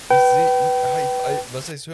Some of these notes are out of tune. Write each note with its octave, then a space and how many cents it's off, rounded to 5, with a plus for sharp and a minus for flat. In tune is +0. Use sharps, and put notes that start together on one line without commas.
B4 +5 G5 -30